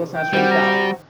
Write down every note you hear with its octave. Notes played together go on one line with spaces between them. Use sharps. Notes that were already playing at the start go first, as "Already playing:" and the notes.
G5
G3 C4 F#4
A#5